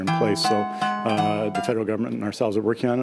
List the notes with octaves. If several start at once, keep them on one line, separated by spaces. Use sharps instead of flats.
E3 G5
G#3 F#5
G#3 F#5
G5
E3 F#5
G3 F5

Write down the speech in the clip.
in place. So uh, the federal government and ourselves are working on it.